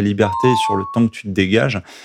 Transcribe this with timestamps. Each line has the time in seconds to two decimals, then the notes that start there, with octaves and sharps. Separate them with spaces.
0.22 A#5
0.33 C6
0.43 A5
0.54 A5
0.64 C#6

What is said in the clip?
liberté et sur le temps que tu te dégages,